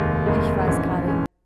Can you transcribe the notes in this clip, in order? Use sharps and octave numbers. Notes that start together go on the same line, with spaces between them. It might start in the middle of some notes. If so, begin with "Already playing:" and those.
Already playing: F1 D#2 D#3 G#3
F1 D#2 D#3 G#3
A#1 G#2 E3 G#3 C#4
E3 G#3 C#4